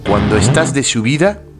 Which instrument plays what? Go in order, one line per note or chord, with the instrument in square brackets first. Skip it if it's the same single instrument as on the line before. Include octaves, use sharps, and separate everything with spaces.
[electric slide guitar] C3 E3 G#3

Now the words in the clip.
Cuando estás de subida,